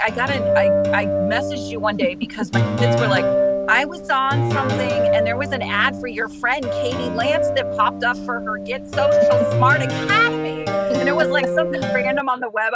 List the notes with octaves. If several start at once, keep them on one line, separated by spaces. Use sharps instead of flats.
F2
G2
G2
A#2
G#2
A#2
C3
G3
A#2
G#2
G2
G2
G2
F2
G2
G2
G2
G#2
A#2
C3
D#3
D#3
G3
F3
G3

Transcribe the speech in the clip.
I got an I I messaged you one day because my kids were like, I was on something and there was an ad for your friend Katie Lance that popped up for her Get Social Smart Academy. And it was like something random on the web.